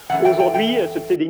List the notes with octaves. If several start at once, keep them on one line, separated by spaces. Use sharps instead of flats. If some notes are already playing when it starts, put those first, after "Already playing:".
F#2 E3 A3 F#5
G5
G5
G5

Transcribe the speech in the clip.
Aujourd'hui, c'était des